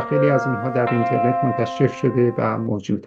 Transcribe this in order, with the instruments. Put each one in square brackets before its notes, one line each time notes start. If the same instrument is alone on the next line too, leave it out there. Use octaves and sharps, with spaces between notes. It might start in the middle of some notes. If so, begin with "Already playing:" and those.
Already playing: [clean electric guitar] A#3
[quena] C5
F5
[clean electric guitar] C4